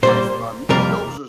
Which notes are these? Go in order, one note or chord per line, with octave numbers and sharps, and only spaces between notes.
A#2 G3 A#3 C5
F2 C3 G3 A#3 A#4